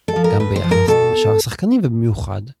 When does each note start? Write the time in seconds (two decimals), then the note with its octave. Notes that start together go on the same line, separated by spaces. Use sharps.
0.08 A4
0.16 F3
0.24 A#4
0.40 A2 B4
0.56 C5
0.64 F3
0.71 A#4
0.87 B2 A4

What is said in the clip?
גם ביחס לשאר השחקנים, ובמיוחד